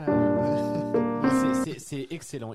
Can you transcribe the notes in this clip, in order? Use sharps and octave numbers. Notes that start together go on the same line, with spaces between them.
A#2 G3 D4
D4
A#3
C4